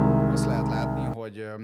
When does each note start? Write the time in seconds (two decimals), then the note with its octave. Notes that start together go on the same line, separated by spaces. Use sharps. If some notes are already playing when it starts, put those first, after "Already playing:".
Already playing: C2 C3 D#3 G#3 E5